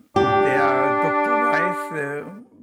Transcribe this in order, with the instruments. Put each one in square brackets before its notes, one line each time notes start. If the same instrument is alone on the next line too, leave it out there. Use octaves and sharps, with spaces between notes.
[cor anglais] D4 [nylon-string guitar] G4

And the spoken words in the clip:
der Dr. Weiß, äh,